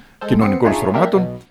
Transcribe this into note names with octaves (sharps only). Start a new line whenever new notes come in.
G#3 A4 C5
B3 C4 C7 C#7
D4 D#4 F4 G#4 C#5 E5
G3 A#3 D4 G4 A#4 E5
B1 B2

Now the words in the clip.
κοινωνικών στρωμάτων